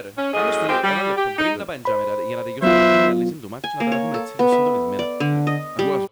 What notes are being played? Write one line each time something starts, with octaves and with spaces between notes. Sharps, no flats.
C#4
F#2 A2 G#4 D#5
G#3 C4 F4 G4
G3
G4
D#4
C5 B5
F#3 B3 F4 B4 C5 E5
G#5
A#3
C#5
A4
B3
E5
D5
D3
D#5
G3